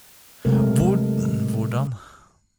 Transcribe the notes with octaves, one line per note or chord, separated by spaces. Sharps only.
C3 F#3 G#3 A3 A#4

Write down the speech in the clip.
Hvor, hvordan?